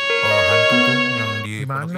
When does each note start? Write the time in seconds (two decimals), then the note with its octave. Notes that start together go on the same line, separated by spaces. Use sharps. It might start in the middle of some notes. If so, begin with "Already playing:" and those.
Already playing: C#5
0.10 A#4
0.31 D#5
0.51 A#4
0.72 B3